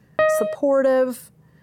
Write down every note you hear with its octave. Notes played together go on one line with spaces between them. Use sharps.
D#5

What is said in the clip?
supportive.